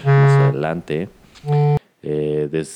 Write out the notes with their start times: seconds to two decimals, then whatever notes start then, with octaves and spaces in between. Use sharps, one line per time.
0.06 C#3
1.46 D3